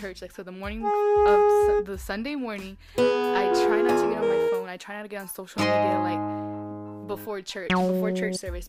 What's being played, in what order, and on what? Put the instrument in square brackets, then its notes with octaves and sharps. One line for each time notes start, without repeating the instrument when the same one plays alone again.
[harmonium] G#4
[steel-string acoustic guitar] B3 [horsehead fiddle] G#4
[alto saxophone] F4
[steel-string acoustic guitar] E2 G#5
[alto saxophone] A#4
[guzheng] G#2 G#3 G#4 D#5 C6
[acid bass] F#3